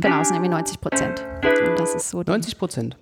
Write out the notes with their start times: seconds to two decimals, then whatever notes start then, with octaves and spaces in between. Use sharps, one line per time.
0.04 C#4 D4 G4 G#5
0.92 A3 C#4 C5
1.42 D4 E4 G#4 B4 E5